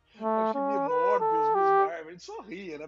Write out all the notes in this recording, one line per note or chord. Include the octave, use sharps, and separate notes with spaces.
A3
C#4
B4
A4
G4